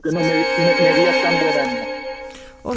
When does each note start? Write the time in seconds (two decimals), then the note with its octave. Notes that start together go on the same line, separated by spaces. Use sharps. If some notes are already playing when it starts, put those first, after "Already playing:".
0.15 C4 D4 A#4 C5 G#5 C#7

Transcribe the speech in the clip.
que no me, me, me día tan buen ánimo. O